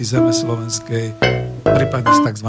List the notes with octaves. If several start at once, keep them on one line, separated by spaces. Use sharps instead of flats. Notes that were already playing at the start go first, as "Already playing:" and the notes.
E4
B1 C5 F#5
G#1 E5
D4 C6 F#6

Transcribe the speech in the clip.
zeme slovenskej, prípadne s tzv.